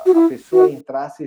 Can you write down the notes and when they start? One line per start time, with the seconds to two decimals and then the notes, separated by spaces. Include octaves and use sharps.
0.06 F#4
0.14 E4
0.53 F#4